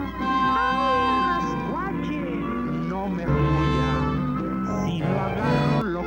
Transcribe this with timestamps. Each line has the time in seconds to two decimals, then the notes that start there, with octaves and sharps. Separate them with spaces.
0.21 C5 G5
3.28 C#2 D3 A4 C5
4.67 G1 G#2
5.01 F#2 A#2 C#3
5.39 E2 D3 B4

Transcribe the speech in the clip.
¡Ay, rascuache! No me juya. Si lo agarro, lo